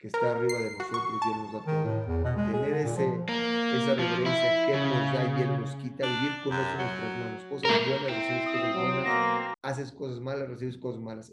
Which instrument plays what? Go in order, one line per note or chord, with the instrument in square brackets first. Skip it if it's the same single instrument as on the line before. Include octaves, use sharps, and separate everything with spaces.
[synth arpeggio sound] A#4
C7
F#4
C#6
A5
[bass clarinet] D#3
A2
E2
B2
G#3
G#4
D3
A#2
F3
[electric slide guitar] A#3
F3
E4
C#3
[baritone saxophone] D4
F#2
F#3
[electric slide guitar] A3 A#4
[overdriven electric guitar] C4 [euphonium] E4
[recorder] D#6
[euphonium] F#3
[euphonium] B2 [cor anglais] A#3 [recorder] A#6